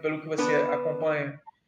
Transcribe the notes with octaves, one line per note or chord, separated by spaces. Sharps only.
B3 D4 B4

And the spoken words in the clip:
pelo que você acompanha,